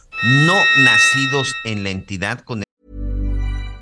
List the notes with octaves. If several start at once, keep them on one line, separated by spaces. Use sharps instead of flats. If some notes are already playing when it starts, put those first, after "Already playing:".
E6 A#6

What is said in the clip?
no nacidos en la entidad con